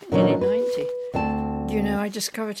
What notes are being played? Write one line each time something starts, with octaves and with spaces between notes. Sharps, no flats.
A#2 D3 E3 F#3 C#4 D#4
B4
D2 C4 D5 A5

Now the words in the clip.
be nearly 90. You know, I discovered